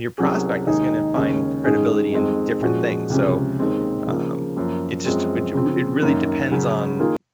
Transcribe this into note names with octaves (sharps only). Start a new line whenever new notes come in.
C2 C3 F#3 C#4 G#4
D#2 D#3 G#3 D#4 G#4
D#2 C#3 G#3 C#4
G#2 D#3 G#3 C#4 G#4
F2 D#3 G#3 C4
A#2 F3 G#3 C#4 F#4
C#2 C3 F3 G#3 C#4
D#2 D#3 G#3 C4
C#3 F3 A#3
F#2 F3 A#3
F#2 F3 G#3 C4
C#3 F3 C4
F#2 D#3 A#3
C#3 F#3 C#4
D#3 A#3 F4 G#4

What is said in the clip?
your prospect is going to find credibility in different things. So, um, it's just it, it really depends on